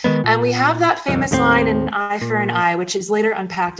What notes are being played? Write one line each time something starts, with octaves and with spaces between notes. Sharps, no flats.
D#3 F3 G#3 B3
A#2
G1 C2 F2
D#2 A2 A#3 C4
A#2